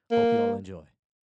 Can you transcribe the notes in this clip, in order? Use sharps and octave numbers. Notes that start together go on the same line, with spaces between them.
A#3